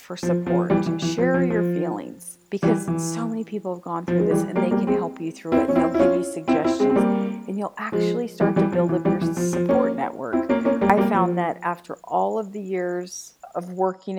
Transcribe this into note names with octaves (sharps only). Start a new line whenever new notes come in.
F3
F3
E3 G3
E3
E3
F3
F3
F3
E3 G3
E3
F3
G#3
E3 G3
G3 A#3
G3 A#3
G#3 C4
C4 E4
C#4
C4 E4
E4
C#4 F4
C4 E4
C4 E4
G#3 C4
C4
G3 A#3
F3 G#3
E3 G3
E3 G3
F3
E3
E3 G3
E3
F3
F3
A#3 C#4
C4 E4
A#3 C#4
A#3 C#4
G3 A#3
G3 A#3
F3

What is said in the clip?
for support. Share your feelings because so many people have gone through this and they can help you through it and they'll give you suggestions and you'll actually start to build up your support network. I found that after all of the years of working